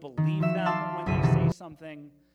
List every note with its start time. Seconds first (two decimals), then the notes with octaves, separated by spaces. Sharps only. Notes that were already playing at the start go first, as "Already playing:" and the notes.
0.17 D#3
0.40 F3 F#4 E5 E6
0.65 F5 A5 C6 D6 E6 F6
1.06 F#1 B1 B6 D#7
1.23 C3 D#3 E3 F#4 A4 B4